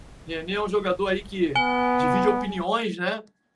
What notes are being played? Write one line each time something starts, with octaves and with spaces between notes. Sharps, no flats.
B3 G#5